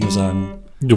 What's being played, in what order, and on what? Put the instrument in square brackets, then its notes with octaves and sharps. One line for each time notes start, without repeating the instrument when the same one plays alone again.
[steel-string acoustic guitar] G3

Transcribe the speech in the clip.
nur sagen, du